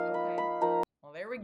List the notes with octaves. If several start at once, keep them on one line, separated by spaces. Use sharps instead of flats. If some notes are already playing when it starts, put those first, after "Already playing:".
Already playing: F3 A#3 D#4 D#5 F5
B5
B5
F3 A#3 D#4 A#5